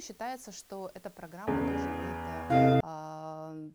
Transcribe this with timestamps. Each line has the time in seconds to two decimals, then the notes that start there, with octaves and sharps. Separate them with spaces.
1.47 E2 C#3
2.50 C3 E4 A4 D#5 F5